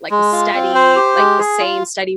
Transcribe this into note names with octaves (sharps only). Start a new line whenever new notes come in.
G#3
F4
C4
C5
G4
G#3
G#4
F4